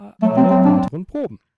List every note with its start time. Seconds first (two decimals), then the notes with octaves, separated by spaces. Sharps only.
0.22 F#3 A3
0.37 C4
0.50 C4
0.65 D4